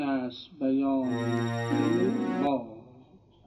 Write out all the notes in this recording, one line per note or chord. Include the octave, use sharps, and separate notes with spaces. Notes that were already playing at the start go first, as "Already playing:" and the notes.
A#2 A#6
B3 C4 D4
F#3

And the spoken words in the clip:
است بیان نقطه. با